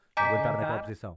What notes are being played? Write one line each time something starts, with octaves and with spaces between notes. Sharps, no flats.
D#5 G#5 A#5 D6 G6 B6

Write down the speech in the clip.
Aguentar, naquela posição.